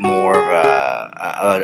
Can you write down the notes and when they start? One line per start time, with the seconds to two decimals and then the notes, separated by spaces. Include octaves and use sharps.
0.04 F#4
0.34 G#4
0.64 G#4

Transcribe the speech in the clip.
more of a,